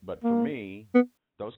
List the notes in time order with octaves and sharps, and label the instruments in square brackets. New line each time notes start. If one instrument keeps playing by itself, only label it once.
[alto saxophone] A#3
B3